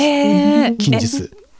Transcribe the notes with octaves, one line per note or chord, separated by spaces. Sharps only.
G#3
F#3
G#3
A#3
A#3
G#3
A#3
C#4
A#3
C#4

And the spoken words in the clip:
えー、え近日